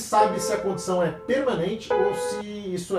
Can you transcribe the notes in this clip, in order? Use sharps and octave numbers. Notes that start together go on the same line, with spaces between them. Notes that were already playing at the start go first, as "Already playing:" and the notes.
A4 C5
G#4 B4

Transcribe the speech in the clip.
sabe se a condição é permanente ou se isso